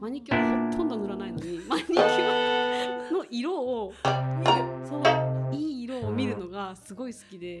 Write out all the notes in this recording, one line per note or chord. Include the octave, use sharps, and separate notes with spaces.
A#2 B3 D4 E4 D5
D#3 B3 A4 D#5 F#5
C3 G3 D5
F4 A#5
D#4 A4 F5
G#2